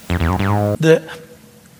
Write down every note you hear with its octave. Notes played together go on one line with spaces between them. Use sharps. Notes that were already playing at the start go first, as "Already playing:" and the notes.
F2
E2
F#2
G2
G#2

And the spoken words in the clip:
the